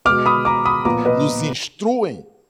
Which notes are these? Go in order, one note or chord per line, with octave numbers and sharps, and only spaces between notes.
B2 G#3 B3 D6 F6
B5 D#6
A#5 D6
B5 D#6
A#2 F3 B3 A#5 D6
B4 D#5